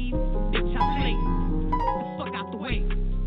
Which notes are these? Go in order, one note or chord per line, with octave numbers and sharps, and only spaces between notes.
D#4
G#3
F3
F2 G#5 B5
D#3
F2
D#3
D#3 B5
A#5
G#5 B5
F#3
F2
F#3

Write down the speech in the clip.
bitch. I slay. The fuck out the way.